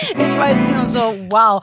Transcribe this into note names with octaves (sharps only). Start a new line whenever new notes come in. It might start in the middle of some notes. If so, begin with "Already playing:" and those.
B2 G#3 C#4 E4
D2 C3 E3 G3 B3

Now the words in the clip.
ich war jetzt nur so, wow.